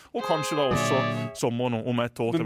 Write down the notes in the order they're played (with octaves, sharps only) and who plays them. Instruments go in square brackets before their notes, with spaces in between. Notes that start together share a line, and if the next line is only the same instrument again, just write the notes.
[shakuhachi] G#4 [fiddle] C5
[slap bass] A#2 D3 F#3 [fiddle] C#5 E5 [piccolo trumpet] D5